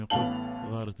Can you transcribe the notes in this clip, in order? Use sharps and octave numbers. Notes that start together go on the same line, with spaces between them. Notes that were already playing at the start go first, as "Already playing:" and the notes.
A1 A2 B3 F5 A5 F#7